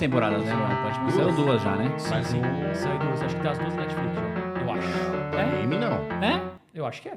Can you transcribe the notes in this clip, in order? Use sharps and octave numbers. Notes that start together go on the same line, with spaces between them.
E3
A3
C3
C3
C3
E3
C3
C3
A3
D#3
F2
F2
F2
G3
C3
D#3
F2
D#3
F2
D#3
F2
A3
F#3
F2
F#3
F#3
D3
D3
F#3
D3
A3
F2
F#3